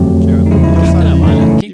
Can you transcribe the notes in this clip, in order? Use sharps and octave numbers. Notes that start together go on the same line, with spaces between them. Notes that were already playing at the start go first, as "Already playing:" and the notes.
Already playing: F2 D3 F#3 A3 C4 G4
D#4
E2 C#3 F3 G#3 E4
E4
E4
E4
F#2 C#3 E3 A3 C#4 D#4
E4